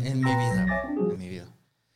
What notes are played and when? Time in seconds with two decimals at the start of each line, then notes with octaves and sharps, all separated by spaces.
0.23 B4 G5 A#5 C6 E6 A#6
0.51 B1 F#3 A#6
0.67 C#5 E5 G#5 D6 A6 A#6
0.84 C4 D4
0.97 F3 G3 F#4 G#4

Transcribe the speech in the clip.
En mi vida, güey, en mi vida.